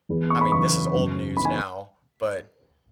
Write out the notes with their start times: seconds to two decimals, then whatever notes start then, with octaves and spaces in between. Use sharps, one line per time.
0.09 E2 E3 B3 G#4 B4
0.30 C#6
0.41 B5
0.52 E2 C#3 F#3 C#6
0.95 F#2 C#3 F#3 C#4
1.37 E3 B3 B5
1.45 G#5